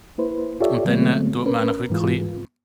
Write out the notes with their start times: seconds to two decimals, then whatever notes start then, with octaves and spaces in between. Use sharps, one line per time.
0.18 A#3 E4 B4 C5
0.60 F4 G4 A4 C#5 D5 E5
0.85 D3 F#3 G#3 A3 B3 C4
1.46 C#4 A#4 B4
1.90 G#2 E3 G#3 F4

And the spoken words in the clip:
und dann äh, tut man eigentlich wirklich